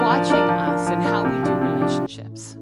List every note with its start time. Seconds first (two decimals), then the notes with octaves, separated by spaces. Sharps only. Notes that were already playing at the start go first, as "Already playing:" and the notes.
Already playing: F3 D4 A#4 D5
0.10 F3
0.30 D4 A#4 D5
0.49 F3
0.67 D4 A#4
0.86 F3
1.05 D4 A#4
1.25 C3
1.42 F3 D4
1.61 C3
1.81 F3 D4